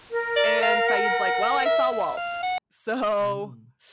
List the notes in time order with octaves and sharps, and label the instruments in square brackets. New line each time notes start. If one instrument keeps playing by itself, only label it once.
[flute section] A#4
[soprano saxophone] D5
F5
F#5
E5
E5
F5
F#5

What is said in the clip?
And Sayid's like, "Well, I saw Walt, so